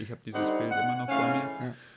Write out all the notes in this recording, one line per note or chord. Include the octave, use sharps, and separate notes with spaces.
D3 G3 C4 D#4 F#5
F#5
G#2 E3 A3 C#4 F5